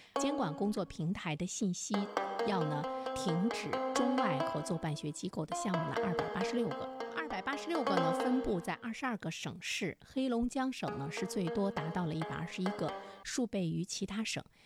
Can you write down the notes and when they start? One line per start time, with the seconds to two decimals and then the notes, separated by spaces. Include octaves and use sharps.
0.16 C#4
1.94 G#3
2.17 G3
2.39 A#3
2.61 C4
2.84 C4
3.06 C4
3.28 A#3
3.51 G#3
3.73 C4
3.96 C#4
4.18 C4
4.40 E4
5.52 F4
5.74 E4
5.96 A#3
6.19 G#3
6.41 A#3
6.71 C4
7.00 A#3
7.30 G3
7.53 G#3
7.75 A#3
7.87 C#4
7.97 C4
8.20 A#3
10.88 G#3
11.17 A#3
11.47 A#3
11.77 G#3
12.22 G#3
12.66 G#3
12.88 G3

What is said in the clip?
监管工作平台的信息。要呢停止中外合作办学机构的项目呢，二百八十六个。二百八十六个呢，分布在二十二个省市，黑龙江省呢是最多，达到了一百二十一个，数倍于其他省。